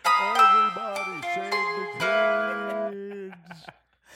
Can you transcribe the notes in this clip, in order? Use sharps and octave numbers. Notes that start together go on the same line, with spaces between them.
F5 A#5 B5 D#6
G5 E6
D6
F4
G#4 C6
A#3 E4 B4